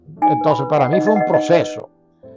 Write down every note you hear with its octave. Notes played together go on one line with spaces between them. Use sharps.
D#4 G#5
B4
B5
B4
B4 F#5
D#4 D#5
D#5
B4 F#5
D#5
D#4 D#5
B4 D#5